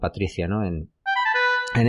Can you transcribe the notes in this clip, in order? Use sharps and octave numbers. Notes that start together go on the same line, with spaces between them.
G5
B5
A5
B4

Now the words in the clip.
Patricia, ¿no? En, en